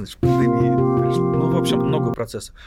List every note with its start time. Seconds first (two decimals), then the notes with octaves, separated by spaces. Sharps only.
0.23 C3 F4
0.41 A#3 F4
0.60 C3 F4
0.78 C3 G4
0.97 C3 F4
1.14 F3 G4
1.33 C3 A#4
1.52 C3 F4
1.69 A#3 G4
1.88 C3 G4